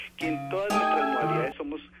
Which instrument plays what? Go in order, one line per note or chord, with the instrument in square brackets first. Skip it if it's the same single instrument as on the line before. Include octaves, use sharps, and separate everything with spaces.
[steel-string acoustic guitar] C#3
[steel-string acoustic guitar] A3 G4 G5 [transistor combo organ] D#4 D#5 G#5
[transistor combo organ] E5 G#5
D#3 E4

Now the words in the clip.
que en todas nuestras modalidades somos